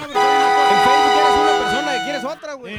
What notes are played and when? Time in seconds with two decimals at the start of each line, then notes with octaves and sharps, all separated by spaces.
0.15 E3 G#4 F#5 G5 B5